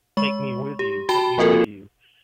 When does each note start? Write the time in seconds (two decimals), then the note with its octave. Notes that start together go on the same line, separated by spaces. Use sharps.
0.17 G#3 C#6
0.79 G4
1.09 F#4 G5 A5 B5 G7
1.38 F3 A#3 C4 F4 A4 A#4